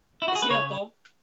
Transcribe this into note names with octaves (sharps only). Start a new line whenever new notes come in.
E4
F#4
G#4
B4
C#3 C#5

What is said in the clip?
es cierto,